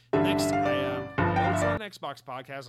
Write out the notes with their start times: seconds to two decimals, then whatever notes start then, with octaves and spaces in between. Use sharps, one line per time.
0.13 A1 G2 D3 G3 E5
0.26 E5
0.39 E5
0.53 F5
0.65 D5
1.18 G1 G2 F3
1.36 G5
1.44 F5
1.53 E5
1.62 D5